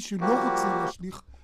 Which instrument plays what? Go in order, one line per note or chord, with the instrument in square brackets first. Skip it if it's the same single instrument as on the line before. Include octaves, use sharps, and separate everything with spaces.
[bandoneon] F3 G3 A#3 F#4 G4